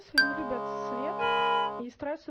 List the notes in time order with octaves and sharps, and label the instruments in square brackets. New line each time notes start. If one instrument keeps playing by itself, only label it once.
[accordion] C#3 G#3 [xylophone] G6
[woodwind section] A#4 G#5 B5